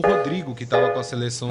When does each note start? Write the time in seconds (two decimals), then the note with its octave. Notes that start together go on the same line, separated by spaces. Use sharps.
0.04 G#4 B4 D5 F5 G#5
0.73 G#4 B4 D5 F5 G#5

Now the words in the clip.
Rodrigo, que estava com a seleção